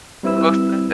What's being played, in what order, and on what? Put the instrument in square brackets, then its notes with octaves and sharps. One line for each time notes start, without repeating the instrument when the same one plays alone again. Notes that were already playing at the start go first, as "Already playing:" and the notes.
[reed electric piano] G3 C4 E4 B4 E6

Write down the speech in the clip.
koska